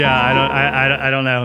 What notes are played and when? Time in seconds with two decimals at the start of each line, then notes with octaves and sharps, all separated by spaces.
0.04 D2 A#5
0.17 B5
0.31 A3 A#5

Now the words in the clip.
Yeah, I don't, I, I don't know.